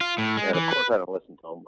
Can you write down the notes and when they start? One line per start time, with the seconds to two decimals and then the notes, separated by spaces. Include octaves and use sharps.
0.01 F4
0.18 A2
0.37 G#3
0.55 E3
0.71 B4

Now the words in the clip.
And of course I didn't listen to him.